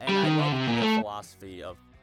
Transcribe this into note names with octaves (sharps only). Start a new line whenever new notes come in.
G3
D#3
D3
C3
A#2
A3